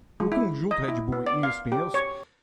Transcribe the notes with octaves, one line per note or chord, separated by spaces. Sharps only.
G#3
E4
D#5
E4
B3
D5
F5
G4
C#5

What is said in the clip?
pelo conjunto Red Bull e os pneus.